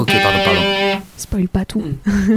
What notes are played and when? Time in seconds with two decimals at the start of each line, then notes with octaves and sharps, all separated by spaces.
0.09 G3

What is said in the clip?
Ok, pardon, pardon. Spoil pas tout.